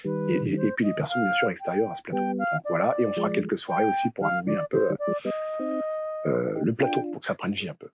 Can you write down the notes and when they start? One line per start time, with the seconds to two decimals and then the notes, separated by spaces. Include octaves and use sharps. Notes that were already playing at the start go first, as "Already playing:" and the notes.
0.04 D#3 G3 B4
0.56 C5
0.83 D#5
1.09 F5
1.61 G5
2.12 G3 B3 G5
2.39 F5
2.65 D5
3.16 F3 G#3
3.69 G5
4.21 D#3 G3 F5
4.47 D3 F3 D5
4.73 D3 F3 C5
4.90 D#3 G3
4.99 D5
5.07 F3 G#3
5.25 G3 B3 D#5
5.59 C4 D#4
6.55 D#4 G4
6.81 D4 F4 G5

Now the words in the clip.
Et, et- et puis les personnes, bien sûr, extérieures à ce plateau. Donc voilà, et on fera quelques soirées aussi pour animer un peu le plateau, pour que ça prenne vie un peu.